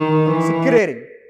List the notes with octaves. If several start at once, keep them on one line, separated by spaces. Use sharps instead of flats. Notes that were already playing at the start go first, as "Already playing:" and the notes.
Already playing: D#3
E3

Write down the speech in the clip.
se crerem,